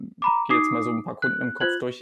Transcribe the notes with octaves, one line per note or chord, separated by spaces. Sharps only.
A#5 B5 D6
D#4 D6 D#6 C7
F#6
F4 C5 F#6 G#6 F#7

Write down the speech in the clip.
gehe jetzt mal so ein paar Kunden im Kopf durch.